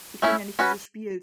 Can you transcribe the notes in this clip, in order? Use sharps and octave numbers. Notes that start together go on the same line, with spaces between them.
A3 C#4 E4
C#4 F#4 B4